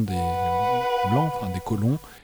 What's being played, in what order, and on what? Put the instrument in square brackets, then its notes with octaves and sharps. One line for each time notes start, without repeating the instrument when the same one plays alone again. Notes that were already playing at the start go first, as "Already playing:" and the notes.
[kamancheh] B4 F#5